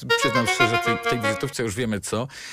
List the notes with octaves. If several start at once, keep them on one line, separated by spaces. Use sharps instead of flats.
A#4
C#5
C5
F#4
F4
F4
A#3
A#3
C#4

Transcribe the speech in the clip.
przyznam szczerze, w tej, w tej wizytówce już wiemy co.